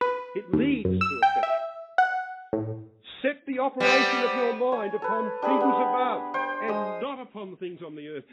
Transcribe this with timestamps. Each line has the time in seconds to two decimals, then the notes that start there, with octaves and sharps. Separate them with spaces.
0.01 B4
0.53 D#2
0.85 F#2
1.01 E6
1.22 G5
1.43 E5
1.98 F#5
2.53 A2
3.80 G3 B3 C4
4.72 C#5 G#5
5.02 A4 B4
5.42 D4 G4 G#4 B5
5.61 B3
6.34 C5 G5
6.68 G#3 D#6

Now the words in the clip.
It leads to affection. Set the operation of your mind upon things above and not upon things on the earth.